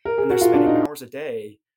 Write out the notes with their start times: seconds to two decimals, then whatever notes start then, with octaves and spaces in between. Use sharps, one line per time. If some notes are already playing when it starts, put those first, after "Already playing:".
0.05 A#4
0.18 G#4
0.30 F#4
0.41 F4
0.54 D4
0.66 D#4